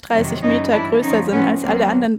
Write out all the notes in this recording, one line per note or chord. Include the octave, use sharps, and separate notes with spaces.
F2 C3 D#3 F#3
F#2 C#3 E3 C#4 D#4
G2 E3 D4 E4
F#2 D3 F3 C#4 D#4
A2 F3 B3 C#4
D#2 D3 F#3 A#3 C4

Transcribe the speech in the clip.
30 Meter größer sind als alle anderen